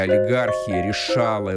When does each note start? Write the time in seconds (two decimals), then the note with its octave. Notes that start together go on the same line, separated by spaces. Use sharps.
0.07 F#4 C5 D#5
0.47 D#5 C#6
0.71 D5 F5
1.09 E4 C5 E6
1.22 G#5 E6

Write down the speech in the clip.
олигархи, решалы,